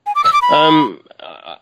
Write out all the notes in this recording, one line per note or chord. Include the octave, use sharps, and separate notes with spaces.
G#5
D6
E6
D6
B5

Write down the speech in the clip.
Um,